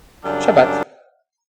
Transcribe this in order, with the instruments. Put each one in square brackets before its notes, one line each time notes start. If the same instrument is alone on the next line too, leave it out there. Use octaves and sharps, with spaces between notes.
[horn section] F#2 C#3 G3 D4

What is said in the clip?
שבת.